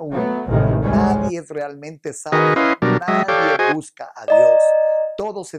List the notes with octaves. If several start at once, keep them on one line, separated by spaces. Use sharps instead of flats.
F#3 A3 B3
A1 D#2 A2 C3 D#3 G#3
D2 G#2 G3 G#3 C#4
D#3 F#4 G#4 A#4 B4 D#5
C#4 E4 B4 D#5 F5 C6
B2 F#3 G3 D4 A#4
F#3 G#3 D#5 E5
G4 A4 C#5 D5 F5 G5
F#4 G#4 C5 D#5 G#5
D5 D#5 A#5